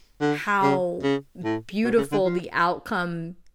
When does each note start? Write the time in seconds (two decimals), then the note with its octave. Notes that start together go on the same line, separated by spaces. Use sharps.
0.21 D3
0.62 C#3
1.03 C#3
1.44 A2
1.84 B2
1.97 C#3
2.12 D3
2.25 F3